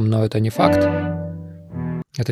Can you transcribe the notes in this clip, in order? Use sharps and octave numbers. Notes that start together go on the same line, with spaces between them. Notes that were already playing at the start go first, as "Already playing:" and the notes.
F#2 E3 B3 D4
E2 B2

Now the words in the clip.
но это не факт. Это